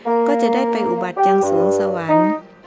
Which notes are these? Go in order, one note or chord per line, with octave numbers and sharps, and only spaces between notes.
A#3
G4
G2
D#4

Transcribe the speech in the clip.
ก็จะได้ไปอุบัติยังสวงสวรรค์